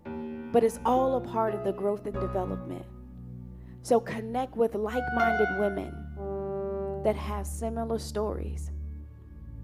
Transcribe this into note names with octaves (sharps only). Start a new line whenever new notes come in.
D#2
F4
G#4 E5
B1 C#5 D#6
F#5
F5
G3